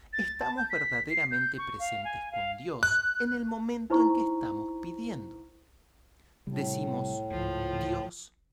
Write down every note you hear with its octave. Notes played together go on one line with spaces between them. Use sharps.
A6
A5
G6
B6
C7
G6
C#6
F5
G#5
F5
F#6
D#4 E4 C5 A#5 C#6
A2 C3 G3
C#2 G#2 F3